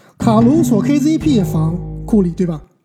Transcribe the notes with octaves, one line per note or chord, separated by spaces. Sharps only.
C3 G3
D3 B3
G#1 D#3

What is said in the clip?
卡鲁索 KZP 防库里对吧？